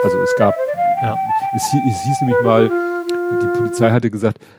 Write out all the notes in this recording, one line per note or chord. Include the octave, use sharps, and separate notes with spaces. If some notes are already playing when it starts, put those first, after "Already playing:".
Already playing: B4
D5
E5
C5
D5
F5
G5
G5
A5
G5
G5
A5
G5
B4
G4
G4
F4
F4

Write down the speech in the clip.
Also es gab, ja. es, es hieß nämlich mal, die Polizei hatte gesagt,